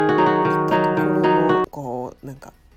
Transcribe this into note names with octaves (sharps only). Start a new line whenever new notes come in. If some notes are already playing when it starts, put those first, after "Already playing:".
Already playing: D#3 G#4
F#4
F#3 D#4
F#4
D#3
F#3 D#4
D#3
F#3 D#4
F#4